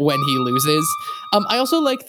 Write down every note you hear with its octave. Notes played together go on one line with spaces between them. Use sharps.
D6
D#6
D#6
D6
D#6
E6
D#6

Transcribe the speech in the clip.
when he loses. Um, I also like